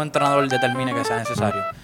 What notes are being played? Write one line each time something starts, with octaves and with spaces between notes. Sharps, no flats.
E5
G5
C4
C#4
A4
D5
G#2
E5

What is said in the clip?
entrenador determine que sea necesario